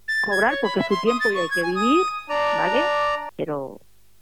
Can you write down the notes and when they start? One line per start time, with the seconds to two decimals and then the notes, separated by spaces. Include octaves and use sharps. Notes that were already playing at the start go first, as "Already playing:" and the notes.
0.08 A6
0.31 G#6
0.49 C#5
0.63 B5
0.78 E5
0.90 C6
1.07 D#6
1.20 A6
1.34 C#6
1.51 G#6
1.63 G#5
1.75 D#6
2.29 D4 D5 A#5